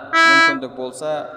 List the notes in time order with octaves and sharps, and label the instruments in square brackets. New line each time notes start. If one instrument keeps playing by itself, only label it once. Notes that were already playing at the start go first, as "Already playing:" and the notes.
[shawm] E4